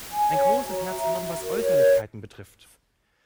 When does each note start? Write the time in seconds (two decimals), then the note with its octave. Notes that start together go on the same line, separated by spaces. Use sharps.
0.11 G#5
0.30 C#5
0.49 F#4
0.67 A#5
0.85 E5
1.04 F#4
1.22 F#4
1.42 A#4
1.60 C#5
1.79 A#4